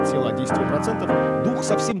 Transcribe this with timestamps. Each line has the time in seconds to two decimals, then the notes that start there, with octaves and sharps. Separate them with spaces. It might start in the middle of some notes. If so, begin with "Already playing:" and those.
Already playing: G2 D#3 C4 G4
0.49 F2 C3 G3 D#4
1.09 D#2 D#3 C4 D#4 G4
1.68 D#3 C4 G4